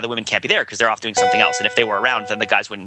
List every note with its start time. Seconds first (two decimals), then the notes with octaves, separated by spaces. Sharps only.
1.17 B4 F#5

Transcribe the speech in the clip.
the women can't be there because they're off doing something else. And if they were around then the guys wouldn't